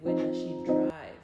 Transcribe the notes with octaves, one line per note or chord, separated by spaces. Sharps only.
F3 C4 D#4
F3 C4 D#4